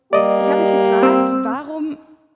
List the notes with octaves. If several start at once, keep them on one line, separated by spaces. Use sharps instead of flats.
G3 A#3 G4 D5 D#5
C4 E6